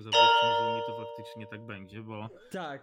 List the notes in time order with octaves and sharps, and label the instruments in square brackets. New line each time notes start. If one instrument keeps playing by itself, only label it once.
[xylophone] A#4 D5 A#5 F#7